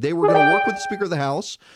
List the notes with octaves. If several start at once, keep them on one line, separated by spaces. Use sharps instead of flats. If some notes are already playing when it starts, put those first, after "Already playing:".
G#4
D5
G5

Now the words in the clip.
They were going to work with the Speaker of the House